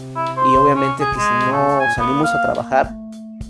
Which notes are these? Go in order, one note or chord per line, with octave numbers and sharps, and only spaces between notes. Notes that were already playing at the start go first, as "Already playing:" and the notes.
E4
C5
C#4
G#4
G#3
A3
G#5
B3
F5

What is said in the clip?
Y obviamente que si no salimos a trabajar,